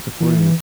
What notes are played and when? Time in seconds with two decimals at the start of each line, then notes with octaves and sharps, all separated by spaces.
0.20 E3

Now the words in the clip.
такой